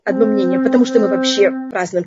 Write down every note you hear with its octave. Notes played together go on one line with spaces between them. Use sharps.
C4
C4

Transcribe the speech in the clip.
одно мнение, потому что мы вообще празднуем